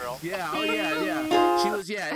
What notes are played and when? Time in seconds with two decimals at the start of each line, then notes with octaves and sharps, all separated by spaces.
0.55 D#4
1.31 F4 G#4 C5